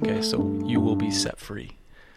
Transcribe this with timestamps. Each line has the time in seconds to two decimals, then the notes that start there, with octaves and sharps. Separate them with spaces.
0.02 A3
0.38 G2
0.75 G2